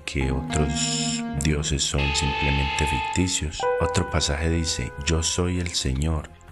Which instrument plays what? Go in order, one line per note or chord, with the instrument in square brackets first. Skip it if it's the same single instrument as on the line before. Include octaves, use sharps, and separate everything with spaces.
[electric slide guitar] D#3 B3 G#5
[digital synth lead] A#3
A#3
[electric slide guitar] D#3 F3
[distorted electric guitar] G#4 A4
[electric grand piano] B4 G5